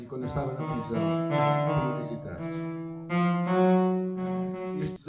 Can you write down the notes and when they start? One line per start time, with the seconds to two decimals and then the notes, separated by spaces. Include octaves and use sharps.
0.22 D3
0.59 D#3
0.94 E3
1.30 D3
1.67 D#3
2.38 E3
3.10 F3
3.46 F#3
4.17 F#3
4.54 F#3